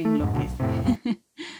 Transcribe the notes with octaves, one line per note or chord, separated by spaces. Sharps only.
A3
F2 G#2
D2 B2 D3
B1
F2 A2 C3
D#1 G2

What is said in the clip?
enloquece.